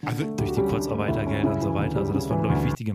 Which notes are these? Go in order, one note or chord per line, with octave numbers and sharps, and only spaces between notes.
D3
A3
D2 G4
F#4
G3 C#4 G4
D3
A3
D2 E4
C#4
C#3 E4
E3
D2
G3
C#3
E3
D2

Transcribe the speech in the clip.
also, durch die Kurzarbeitergelder und so weiter. Also das waren glaube ich wichtige